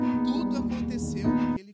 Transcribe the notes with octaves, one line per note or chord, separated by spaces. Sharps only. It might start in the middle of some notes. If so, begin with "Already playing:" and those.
Already playing: A#2 B3 D#4
A#1
G3
D#2
E1
D#3
A#2 B3 D#4